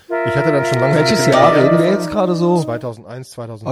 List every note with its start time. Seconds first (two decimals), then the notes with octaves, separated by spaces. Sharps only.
0.09 F4 A#4 E5
1.32 D#4 D5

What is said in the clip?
ich hatte dann schon langsam Welches mit dem Jahr MBA reden wir angefangen. jetzt gerade so? 2001, 2002.